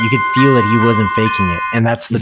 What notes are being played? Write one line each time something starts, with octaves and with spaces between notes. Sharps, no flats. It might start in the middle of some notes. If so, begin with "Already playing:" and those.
Already playing: C6 F#6 C7 G7
D6 F#6 A#6
F#6 C7 G7
A6 D#7 G7
C6